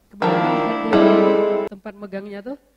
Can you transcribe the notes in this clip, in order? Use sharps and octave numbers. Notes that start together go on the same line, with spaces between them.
D#3 F3 D4 E4
G3 G#3 C4 E4 A4